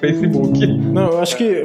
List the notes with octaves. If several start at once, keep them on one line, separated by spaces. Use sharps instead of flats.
E3
G#3
C#4
C#3
A2
E3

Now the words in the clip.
Facebook. Não, eu acho que.